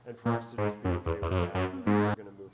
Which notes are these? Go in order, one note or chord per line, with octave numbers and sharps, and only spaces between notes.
A#2
G#2
F#2
F2
E2
E2
F#2
F2
F#2
G#2